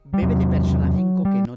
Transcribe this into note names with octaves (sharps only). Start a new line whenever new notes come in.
G3
E2 C3 F#3
G3